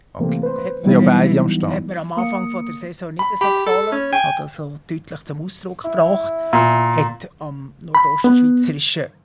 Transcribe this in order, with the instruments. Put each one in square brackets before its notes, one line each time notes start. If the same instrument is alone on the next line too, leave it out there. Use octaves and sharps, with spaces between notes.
[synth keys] C3 E3 A3 A#3 C4
B4 C5
E3 F#3 G3 B3 D#4 E4
A#3 D#6 C#7
[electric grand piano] B5
[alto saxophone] G4 [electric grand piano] B5
[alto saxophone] A4
C#4
[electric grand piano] G5 [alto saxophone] G#5
[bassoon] E4
[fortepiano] A#2
[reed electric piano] B5
B3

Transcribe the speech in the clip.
okay. Hat Sind ja beide am Start. Hat mir am Anfang von der Saison nicht so gefallen, hat das so deutlich zum Ausdruck gebracht, hat am Nordostschweizerischen